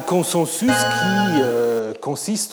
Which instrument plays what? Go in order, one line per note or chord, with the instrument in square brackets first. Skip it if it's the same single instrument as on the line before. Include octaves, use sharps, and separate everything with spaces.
[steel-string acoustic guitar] A#2 A3 B3 [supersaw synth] C5 D#5 [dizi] G#5 [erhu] F#6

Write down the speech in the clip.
consensus qui consiste